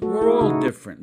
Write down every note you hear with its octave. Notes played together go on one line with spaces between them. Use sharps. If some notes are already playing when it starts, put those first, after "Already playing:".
A3 F#4 A4
E4 G#4
C#3 D#4 F#4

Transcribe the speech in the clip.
We're all different.